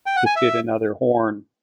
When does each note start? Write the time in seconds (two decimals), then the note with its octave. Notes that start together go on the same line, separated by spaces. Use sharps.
0.06 G5
0.16 F#5
0.26 G#5
0.36 E5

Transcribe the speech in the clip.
to fit another horn